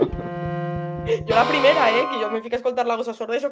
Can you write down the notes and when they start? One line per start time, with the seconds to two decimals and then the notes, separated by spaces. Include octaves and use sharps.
0.12 D#3 F3
1.31 C#4 G#4 B4 D#5 F#5 C6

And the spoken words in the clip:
jo la primera, eh, que jo me fico a escoltar la cosa sorda i sóc